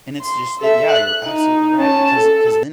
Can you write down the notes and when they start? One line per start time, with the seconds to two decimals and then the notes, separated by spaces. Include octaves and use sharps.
0.21 C6
0.59 A4 E5
0.90 F#6
1.26 D#4
1.80 C#4 A5
2.14 A4